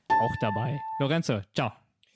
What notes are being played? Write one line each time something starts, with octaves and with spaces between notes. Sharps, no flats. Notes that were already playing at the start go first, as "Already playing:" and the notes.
A5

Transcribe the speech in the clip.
auch dabei. Lorenzo, ciao.